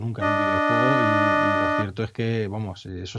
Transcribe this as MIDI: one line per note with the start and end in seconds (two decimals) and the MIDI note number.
0.21 1.81 62
0.21 1.81 75